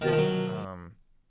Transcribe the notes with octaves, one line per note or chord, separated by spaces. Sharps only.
D#3
F3
D#3
F#3